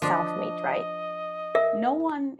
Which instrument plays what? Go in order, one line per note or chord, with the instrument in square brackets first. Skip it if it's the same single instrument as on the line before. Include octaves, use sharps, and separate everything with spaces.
[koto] F3 D4 [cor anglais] D#5
[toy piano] A#4 E5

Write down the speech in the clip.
self-made, right? No one